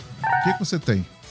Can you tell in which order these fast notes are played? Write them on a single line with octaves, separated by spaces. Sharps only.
A5 G5 A#5 F#5